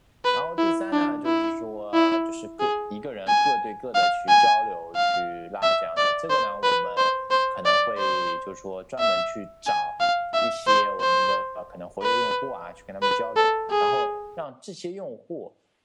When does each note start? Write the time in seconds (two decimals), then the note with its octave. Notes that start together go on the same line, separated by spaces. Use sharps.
0.25 B4
0.58 E4
0.92 D4
1.26 E4
1.93 E4
2.60 G#4
3.27 G#5
3.95 F5
4.29 G#5
4.95 F5
5.63 E5
5.97 D5
6.30 C5
6.63 B4
6.97 C5
7.31 C5
7.65 D5
7.98 C5
8.99 E5
9.66 G#5
10.00 F5
10.34 E5
10.67 C5
11.00 C5
12.02 B4
13.02 B4
13.36 A4
13.70 G#4